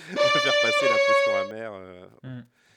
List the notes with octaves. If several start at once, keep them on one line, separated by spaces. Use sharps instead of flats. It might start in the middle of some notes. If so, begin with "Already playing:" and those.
D5
C#5